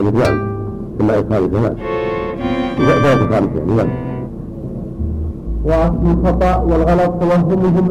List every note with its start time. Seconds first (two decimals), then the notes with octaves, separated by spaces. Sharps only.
0.25 G#2 G4
1.78 F4 F#4 A4 C5 C#5
2.36 B3 C4 F4 C#5 G5
2.78 F2 C#3 C4 D5 D6 G6
3.11 B2 A#3
3.78 C3 B3
4.99 D#2
5.47 A1
5.97 B1
6.98 F3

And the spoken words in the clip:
مثلان كما يقال كمان ثلاثة خامسة يعني نعم. وأصل الخطأ والغلط توهمهم